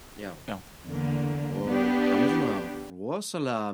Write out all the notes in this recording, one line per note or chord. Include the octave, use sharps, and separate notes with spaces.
E2 D3 A#3
B3 D4 G4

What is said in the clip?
já, Já. Og hann er svona rosalega